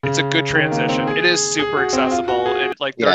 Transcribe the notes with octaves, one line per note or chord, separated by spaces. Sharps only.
C#3
D#3
A#3
C4
G#4
G#4
F#4
C4
F4
F#4
G#4